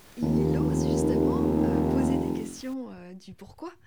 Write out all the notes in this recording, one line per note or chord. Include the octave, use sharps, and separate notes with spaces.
F1 D#2